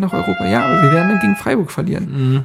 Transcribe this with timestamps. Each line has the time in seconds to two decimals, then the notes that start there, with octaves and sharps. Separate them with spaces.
0.12 F5
0.36 F5
0.59 E5
0.96 G#5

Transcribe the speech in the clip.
nach Europa, ja, aber wir werden dann gegen Freiburg verlieren.